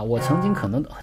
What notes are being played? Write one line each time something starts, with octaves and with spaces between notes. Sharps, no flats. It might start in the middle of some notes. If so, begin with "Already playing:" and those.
C3 D#3 F#3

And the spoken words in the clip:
我曾经可能